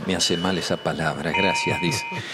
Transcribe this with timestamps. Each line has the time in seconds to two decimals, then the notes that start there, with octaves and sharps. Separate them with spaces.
0.20 F#7
1.34 A#5 C7 D7 D#7 F#7